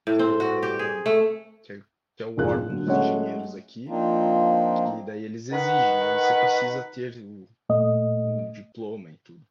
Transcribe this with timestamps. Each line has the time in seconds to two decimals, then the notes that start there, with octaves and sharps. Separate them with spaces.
0.07 A2
0.19 C4
0.40 F#4
0.63 G4
0.79 G#4
1.06 A3
2.37 F1 A#1 G#2 F3 G#4 F#6
2.53 C4
2.69 D3 F#3
2.87 F#3 G#3 A3 C#4 C#5 F#5
3.88 F3 A#3 C4 D4 D#4 F4
5.52 D#3 B4 F#5
7.69 A#2 A3 D#5